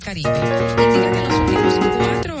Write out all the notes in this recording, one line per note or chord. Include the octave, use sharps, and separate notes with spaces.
A#2 D#5
A#2
C#5
A#2
A#2 A#4
F#3
A#2
G#2 A#4
F#3
G#4
F#3
F#3 G#4
A#2